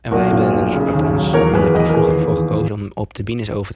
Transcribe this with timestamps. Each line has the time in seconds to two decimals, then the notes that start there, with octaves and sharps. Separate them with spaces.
0.11 B1 F#4 A#4
0.32 A#2
0.53 B1
0.73 C#3
0.93 D#2
1.13 F#3
1.33 E2 A#4 C#5
1.54 E2 G#4 B4
1.75 E2 B4 D#5
1.89 A#4
1.94 D#2 G#4 B4
2.15 D#2
2.36 D#3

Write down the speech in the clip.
En wij hebben er, althans, we hebben er vroeger voor gekozen om op turbines over